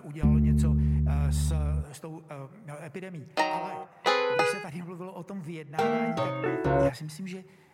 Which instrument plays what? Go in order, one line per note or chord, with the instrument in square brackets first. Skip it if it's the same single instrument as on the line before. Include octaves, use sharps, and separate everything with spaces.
[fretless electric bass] D2 A3
[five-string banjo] D#3 F#3 A#5
[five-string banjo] C4 G#4 A4 [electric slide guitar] B4
[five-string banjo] G#4
[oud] A3 A#3 [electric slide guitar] E5 G5
[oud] C3 D#4 C#5
[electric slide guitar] E4 F#4 A4
[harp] C#2 [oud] F#3